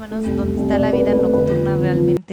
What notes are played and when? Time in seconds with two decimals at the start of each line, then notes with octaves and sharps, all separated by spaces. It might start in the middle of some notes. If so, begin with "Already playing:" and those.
0.11 A3
0.26 C2
0.42 C2
0.57 C2
0.72 B2 D5
0.88 A3
0.93 B4
1.03 A3
1.13 B4
1.18 A3
1.33 G1 B4
1.49 F3
1.64 G1
1.79 F2
1.95 F3